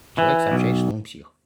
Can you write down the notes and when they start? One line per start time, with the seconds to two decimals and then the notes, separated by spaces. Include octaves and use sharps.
0.18 E3
0.52 B1